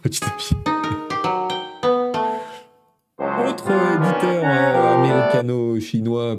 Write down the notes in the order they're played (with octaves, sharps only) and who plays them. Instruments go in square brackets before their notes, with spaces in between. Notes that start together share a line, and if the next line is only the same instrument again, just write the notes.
[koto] G#4
D#4
A#4
G4
F#3
G5
B3
A3
[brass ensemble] C#2 F#3 C5
F3 G3 B3 F4
A#2 D#3 A#3 B3 C#4 D4
C#4 F#5 A#5
F3 G4 A#4
G3 A3 B3 A4 D5